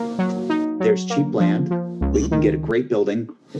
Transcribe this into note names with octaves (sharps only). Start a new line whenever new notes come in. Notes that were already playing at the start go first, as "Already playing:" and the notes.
Already playing: A#3
F#3
D#4
F#3
A#3
F3
F3
C#2
D#3